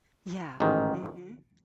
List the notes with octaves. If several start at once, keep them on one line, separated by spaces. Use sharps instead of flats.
A1 G#2 D#3